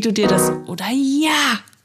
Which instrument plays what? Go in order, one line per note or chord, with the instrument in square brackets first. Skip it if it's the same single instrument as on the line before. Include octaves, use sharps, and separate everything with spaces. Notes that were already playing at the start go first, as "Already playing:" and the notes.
[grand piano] D#3 F#3 B3 D#4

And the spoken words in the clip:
du dir das, oder ja,